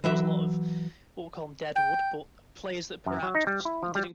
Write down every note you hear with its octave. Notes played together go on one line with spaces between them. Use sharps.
E3 F#3 E5
G5
F#2
F#3
D#4
G3
E4
F3
G3